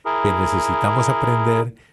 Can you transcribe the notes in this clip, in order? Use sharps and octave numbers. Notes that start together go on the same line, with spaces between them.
E4 G#4 A#4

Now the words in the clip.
que necesitamos aprender